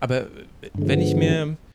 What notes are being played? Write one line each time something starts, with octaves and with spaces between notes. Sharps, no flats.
G2 D3 F3 G#3 B3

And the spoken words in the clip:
Aber wenn ich mir